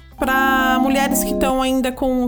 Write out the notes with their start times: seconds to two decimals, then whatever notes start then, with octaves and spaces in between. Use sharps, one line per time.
0.18 A#3 D4 F4 G5
0.34 G#5
0.49 A#3 D#4 G5
0.59 F5
0.69 G5
0.80 G3 A#3 D4
1.10 G3 C4 F4 D#5
1.26 G#4